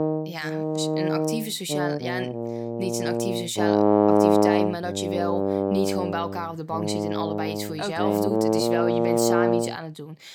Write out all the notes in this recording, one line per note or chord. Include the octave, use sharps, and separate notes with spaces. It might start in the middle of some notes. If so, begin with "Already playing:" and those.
Already playing: D#3
D#3
D3
B2
A#2
G#2
G2
G#2
G#2
A2
A#2